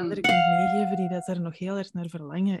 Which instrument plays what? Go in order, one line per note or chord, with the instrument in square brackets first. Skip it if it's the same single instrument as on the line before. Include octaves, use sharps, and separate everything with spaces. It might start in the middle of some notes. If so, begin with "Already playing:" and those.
[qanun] F5 F#5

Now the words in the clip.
anderen kunt meegeven, die dat er nog heel erg naar verlangen.